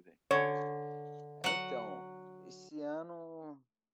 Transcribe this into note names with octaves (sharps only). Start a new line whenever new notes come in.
D3 C#5
F#3 F#5